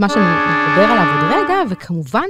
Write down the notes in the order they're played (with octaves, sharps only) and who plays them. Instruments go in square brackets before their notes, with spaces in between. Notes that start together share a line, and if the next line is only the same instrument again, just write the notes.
[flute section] C#4 G#4 D5 [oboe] D4